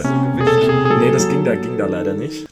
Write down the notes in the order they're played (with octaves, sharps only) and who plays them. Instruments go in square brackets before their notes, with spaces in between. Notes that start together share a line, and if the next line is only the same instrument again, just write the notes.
[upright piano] C3 [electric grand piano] C#4
[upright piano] E1
[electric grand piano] G#4
A4
[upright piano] C3
[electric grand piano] G#4
G#4
[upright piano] F#3 [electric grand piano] A4
[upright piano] F#3
F#3
D#3
D#3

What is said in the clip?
Hast du so gewischt? Nee, das ging da, ging da leider nicht.